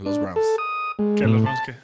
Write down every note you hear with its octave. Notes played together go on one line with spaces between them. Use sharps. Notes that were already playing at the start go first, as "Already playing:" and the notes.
D4
A4
D#6
G#3
A2
A5